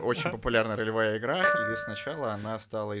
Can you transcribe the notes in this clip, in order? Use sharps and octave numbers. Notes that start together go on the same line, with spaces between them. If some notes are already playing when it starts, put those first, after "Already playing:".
D5 F#6 A6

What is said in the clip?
очень популярная ролевая игра, и сначала она стала